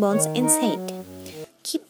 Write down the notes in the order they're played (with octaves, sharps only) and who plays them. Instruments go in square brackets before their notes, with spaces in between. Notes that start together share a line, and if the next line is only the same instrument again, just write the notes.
[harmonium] D#3 C#5
D#4 A#4
F#3
F#2
D#3